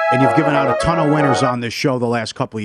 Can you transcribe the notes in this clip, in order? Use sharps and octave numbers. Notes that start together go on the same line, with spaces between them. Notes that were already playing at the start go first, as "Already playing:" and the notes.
Already playing: E5 G#5
A#2 A#3 C#4
E5
D#5
C#5 E5
G#2 D#3 F#3 C#4
D#5 F#5